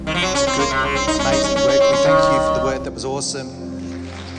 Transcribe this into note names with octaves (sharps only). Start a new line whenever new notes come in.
D#3
F3
F#3
C#4
C4
A#3
C3
C#3
C4
D#4
C#4
D#4
C#4
C#4
C#4
C4
C#4
D#3